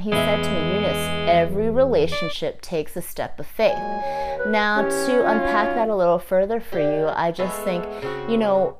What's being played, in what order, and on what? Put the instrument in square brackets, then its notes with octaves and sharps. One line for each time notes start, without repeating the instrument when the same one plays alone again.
[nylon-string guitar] E2 E5 [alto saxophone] G#3
[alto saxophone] D5
[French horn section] A#2 F#3 G#3 [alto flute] G#5
[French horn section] D#2 C#5
[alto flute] B4
[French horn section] E2 E3 G4 [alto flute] C#4
[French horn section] F#3 D#4 F4
[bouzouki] D3 G4
G#3 A3 B3 A4
C#3 C4 F#4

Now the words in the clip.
he said to me, Eunice, every relationship takes a step of faith. Now, to unpack that a little further for you, I just think, you know,